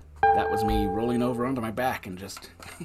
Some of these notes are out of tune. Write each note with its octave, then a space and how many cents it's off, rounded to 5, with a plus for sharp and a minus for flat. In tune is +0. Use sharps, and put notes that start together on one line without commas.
A4 +0 G5 +35